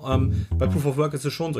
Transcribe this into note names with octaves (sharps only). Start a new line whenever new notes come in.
E2 G#2
E2
F#2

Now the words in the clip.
Ähm, bei Proof of Work ist es schon so.